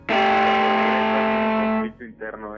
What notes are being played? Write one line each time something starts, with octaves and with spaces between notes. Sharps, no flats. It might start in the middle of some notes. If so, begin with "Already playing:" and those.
A3 G4